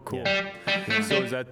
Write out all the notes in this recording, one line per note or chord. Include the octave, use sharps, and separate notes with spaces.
G3
G3
A3
G3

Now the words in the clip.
cool. Yeah. So is that